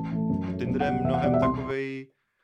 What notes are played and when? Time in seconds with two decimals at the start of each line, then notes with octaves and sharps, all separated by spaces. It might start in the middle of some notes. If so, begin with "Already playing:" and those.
Already playing: A1 A5
0.11 A2 E3 A3
0.30 F#2
0.48 F#3
0.53 A3
0.67 B1
0.80 F#5
0.86 B2 G3
1.04 E2 E5
1.14 F#5
1.24 B2 G3 D5
1.34 E5
1.42 C2 C6